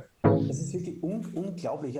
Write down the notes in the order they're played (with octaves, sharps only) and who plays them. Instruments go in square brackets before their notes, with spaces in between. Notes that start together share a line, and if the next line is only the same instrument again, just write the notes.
[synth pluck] G#1 A2 C#3 E3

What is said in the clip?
Das ist wirklich un unglaublich.